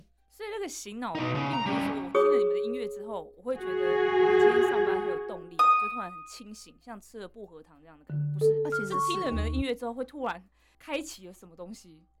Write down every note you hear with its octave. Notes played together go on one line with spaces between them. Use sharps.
B2 D#4
C#3
A#5
G3 C#4
G#4 C#5 D#6
F#4 G#4
D#6
D3
A4
F6
C#6
D#2